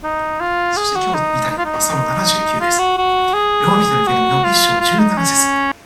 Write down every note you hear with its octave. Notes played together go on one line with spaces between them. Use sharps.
D#4
F4
G#4
F#4
D#4
D#4
F4
D#4
F4
F#4
F#4
G#4
F#4
F4
F4
D#4
C#4